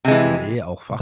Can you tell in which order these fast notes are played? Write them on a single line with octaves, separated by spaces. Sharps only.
C3 G#3 E3